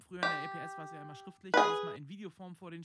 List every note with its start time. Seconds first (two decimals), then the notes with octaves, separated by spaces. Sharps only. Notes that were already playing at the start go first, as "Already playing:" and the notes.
0.23 G4
1.54 G#4 B4